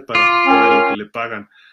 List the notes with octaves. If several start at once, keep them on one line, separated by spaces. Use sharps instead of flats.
F4 D6
C#4 A#4 G5 A5